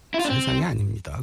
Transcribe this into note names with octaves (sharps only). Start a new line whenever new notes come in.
E4
F4
D4
C4